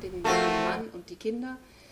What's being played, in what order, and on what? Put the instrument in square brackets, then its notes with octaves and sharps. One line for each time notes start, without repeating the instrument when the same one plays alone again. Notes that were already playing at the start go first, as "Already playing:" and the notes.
[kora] F3 F#4 A#4 [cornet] A3 [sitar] C4 F4 A4